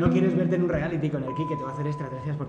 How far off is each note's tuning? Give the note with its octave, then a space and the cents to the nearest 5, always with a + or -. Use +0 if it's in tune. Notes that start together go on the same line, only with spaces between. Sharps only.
E3 +25 B3 +15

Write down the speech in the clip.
No quieres verte en un reality con el Kike, te va a hacer estrategias por